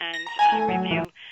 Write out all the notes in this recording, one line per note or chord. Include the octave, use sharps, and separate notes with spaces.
A#6
A#5
G#5
A3
F#3
E3